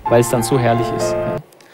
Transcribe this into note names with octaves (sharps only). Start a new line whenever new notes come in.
A#2 A5
A#2
G5
A#2
F5
A3
F3 D#5
A3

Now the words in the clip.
weil es dann so herrlich ist. Ja.